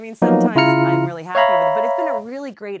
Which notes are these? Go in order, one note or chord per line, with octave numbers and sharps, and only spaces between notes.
F3 F#3 A#3 B3 D#4
C#3 E4 F4 A#5 F6 C#7
C#5 E5 F5 A#5 B5